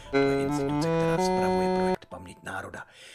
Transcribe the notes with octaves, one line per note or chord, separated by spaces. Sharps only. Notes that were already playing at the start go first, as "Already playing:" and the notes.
C#3
D3
C#3
D3
E3
F#3